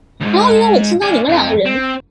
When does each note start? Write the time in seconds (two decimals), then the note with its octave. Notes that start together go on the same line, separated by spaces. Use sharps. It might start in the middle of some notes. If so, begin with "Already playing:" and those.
0.21 D2 G#2
1.03 D4 G#5
1.29 F2
1.66 C4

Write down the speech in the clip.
然后，因为我听到你们两个人